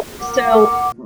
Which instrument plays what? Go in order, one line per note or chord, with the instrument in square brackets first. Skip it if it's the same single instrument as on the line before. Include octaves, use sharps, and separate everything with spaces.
[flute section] A#4 F#5 D6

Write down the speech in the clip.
So